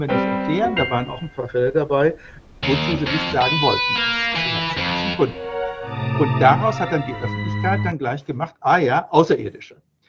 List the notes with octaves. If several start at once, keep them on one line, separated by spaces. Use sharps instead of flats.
G3 C4 B4 G5
F#4
G6 C7 F7
D#2
F2
B4
A#3
E3 B4
F2
A#4 C#5 F#5 A#5
A2 C3 A5 A#5 D6 D#6
F5 A#5 D6 E6 A6
G#2 B5 B6